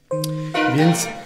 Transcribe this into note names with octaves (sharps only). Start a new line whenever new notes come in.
D#3 C5
D#4 F4 A#4 B4 F5
G3 A3 G5